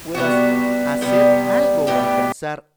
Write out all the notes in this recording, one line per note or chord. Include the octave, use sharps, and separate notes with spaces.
C3 G3 B3 F#4
C3 G3 B3
A2 G3 B3 G4